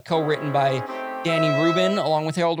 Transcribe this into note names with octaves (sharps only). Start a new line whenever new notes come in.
C4 C#4 D#4 E4 G#4
A3 C4 D#4 G4
C4 E4 E5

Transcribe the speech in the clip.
co-written by Danny Rubin along with Harold